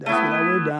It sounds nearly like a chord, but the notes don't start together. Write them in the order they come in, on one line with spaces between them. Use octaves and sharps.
A3 E4 B3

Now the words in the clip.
That's what I would have done.